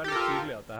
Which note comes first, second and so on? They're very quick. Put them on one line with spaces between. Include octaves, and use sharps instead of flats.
G4 A4 A#4 F4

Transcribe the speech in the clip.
veldig tydelig at det